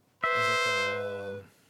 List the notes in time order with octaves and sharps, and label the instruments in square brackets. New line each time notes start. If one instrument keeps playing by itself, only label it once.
[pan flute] B4 [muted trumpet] C5 [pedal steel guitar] E5